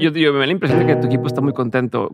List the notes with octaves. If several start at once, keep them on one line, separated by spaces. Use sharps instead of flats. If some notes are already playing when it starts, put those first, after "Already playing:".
B2 D#3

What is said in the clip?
yo, yo me da la impresión de que tu equipo está muy contento.